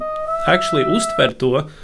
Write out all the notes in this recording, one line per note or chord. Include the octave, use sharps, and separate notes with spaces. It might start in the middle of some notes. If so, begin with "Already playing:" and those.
Already playing: D#5
E5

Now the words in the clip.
actually uztver to,